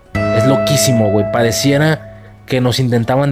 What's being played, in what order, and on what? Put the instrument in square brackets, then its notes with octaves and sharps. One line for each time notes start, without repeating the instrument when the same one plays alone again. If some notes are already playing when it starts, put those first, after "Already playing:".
[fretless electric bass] G#2 [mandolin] E5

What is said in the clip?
es loquísimo, güey. Pareciera que nos intentaban